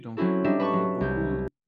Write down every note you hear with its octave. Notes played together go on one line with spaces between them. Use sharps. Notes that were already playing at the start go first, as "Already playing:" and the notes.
F#3 C4 C#4 E4 F#4 A4
G3 D4 D#4 E5 E7
B4 A5 C#6
F#3
C2 G6